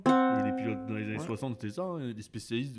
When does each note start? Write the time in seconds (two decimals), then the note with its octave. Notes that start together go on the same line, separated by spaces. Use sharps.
0.06 C4 F#5